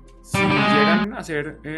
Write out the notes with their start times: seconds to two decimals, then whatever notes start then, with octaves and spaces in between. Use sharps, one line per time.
0.34 G3
0.50 G3
0.57 G#3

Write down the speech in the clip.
si llegan a hacer